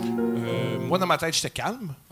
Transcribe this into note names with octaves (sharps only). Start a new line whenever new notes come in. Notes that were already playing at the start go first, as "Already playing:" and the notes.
Already playing: A#2 F#3
A#4
C3 F3 C5